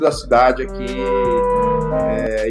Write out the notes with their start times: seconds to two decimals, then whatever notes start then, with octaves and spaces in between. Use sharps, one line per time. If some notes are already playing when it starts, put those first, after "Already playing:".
0.64 G3
0.97 B4
1.50 D#3 A3
1.91 C4 D#5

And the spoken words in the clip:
da cidade aqui é,